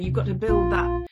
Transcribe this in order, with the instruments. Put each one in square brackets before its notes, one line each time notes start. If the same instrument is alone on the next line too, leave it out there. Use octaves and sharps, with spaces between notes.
[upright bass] D#2 C3
[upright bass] A#1 [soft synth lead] F4